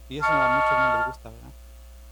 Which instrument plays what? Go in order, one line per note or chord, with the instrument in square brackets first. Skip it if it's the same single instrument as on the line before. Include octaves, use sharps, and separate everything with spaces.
[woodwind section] D#5 A5 C#6 F6